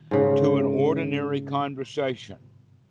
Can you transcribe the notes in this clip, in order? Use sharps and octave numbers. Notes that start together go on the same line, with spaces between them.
G#2 C#3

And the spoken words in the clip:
to an ordinary conversation.